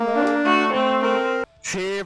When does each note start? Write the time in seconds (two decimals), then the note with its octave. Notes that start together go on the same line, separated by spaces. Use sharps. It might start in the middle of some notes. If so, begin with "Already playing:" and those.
Already playing: A#3
0.15 D4
0.44 A3 F#4
0.73 A3 C4
1.02 C4 A#4